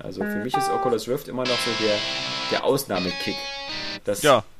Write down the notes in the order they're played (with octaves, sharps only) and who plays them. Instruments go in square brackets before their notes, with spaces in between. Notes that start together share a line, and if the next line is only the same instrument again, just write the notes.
[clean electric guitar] G#3
G4
[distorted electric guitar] C4 E4
[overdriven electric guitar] G2 D#5
C#5 G#5
G3 D#4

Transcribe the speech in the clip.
Also für mich ist Oculus Rift immer noch so der, der Ausnahmekick. Dass Ja, mal